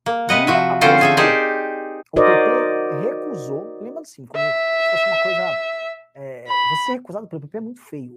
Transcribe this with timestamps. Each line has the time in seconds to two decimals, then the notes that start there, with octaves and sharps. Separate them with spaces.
0.06 A#3
0.29 C3 B4 D#5 F#5
0.47 F3 F#4 E5
0.81 D3 C4 C#4 F4 A4 C5
1.01 G#4 A4 E5
1.17 D#4 G4 G#4 A#4 C5 D5
2.16 D#4 F#4 A#4 C5 D5 D#5
4.36 E5
6.47 B5